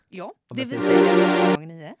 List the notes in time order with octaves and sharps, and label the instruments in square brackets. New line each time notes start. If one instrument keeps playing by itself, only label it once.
[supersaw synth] F#3 D4 F4 G4 A#4